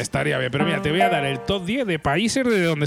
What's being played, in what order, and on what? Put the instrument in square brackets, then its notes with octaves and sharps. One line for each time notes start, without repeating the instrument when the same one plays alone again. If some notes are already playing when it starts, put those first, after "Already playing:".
[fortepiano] G3
[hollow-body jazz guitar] A#4 F5